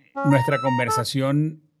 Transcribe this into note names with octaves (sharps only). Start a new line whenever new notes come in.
C#4
A#5
E6
A#5
A4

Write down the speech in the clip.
nuestra conversación,